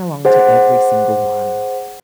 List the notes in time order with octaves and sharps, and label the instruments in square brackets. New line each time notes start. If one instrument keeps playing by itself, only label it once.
[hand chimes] G#4 C5 F#5